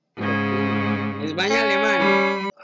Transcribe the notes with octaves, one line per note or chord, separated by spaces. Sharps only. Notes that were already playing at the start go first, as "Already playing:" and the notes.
G#2 C#3
C#4
G3 B5